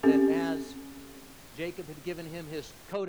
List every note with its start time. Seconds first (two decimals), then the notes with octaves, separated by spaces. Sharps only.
0.03 C4 C#4 G4 A4